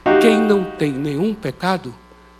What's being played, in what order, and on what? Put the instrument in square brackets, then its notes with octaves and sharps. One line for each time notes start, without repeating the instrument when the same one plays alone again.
[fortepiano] D#4 F#4 G4 F5